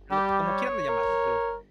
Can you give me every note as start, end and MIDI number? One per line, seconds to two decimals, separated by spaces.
0.11 0.64 55
0.11 0.40 67
0.46 1.57 73
0.89 1.55 70